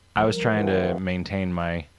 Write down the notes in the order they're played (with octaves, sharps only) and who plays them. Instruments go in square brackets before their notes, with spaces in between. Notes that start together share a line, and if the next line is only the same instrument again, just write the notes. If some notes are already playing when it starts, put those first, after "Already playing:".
[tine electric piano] F3 G3 [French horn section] A#4
[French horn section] D#2 E3 [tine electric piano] B4 C5 F#5